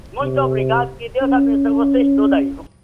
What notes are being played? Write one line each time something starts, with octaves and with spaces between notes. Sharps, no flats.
C3
C#4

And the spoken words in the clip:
Muito obrigado, que Deus abençoe vocês todos aí.